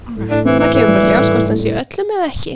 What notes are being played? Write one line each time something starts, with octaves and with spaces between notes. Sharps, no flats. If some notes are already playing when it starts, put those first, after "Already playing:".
A2
A2 D4
E3 C4
E3 C4
A2 E3
G3
G3
A2
A2
A2
A2